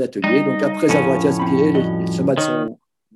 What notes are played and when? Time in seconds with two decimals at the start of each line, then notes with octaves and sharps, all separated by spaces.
0.24 G3 D#4
0.89 F2 A2 C#4 A4 C5 F5
1.39 C4 B5
1.74 G2 F#4 D#5
2.37 D#3 A#4 C#5 D#5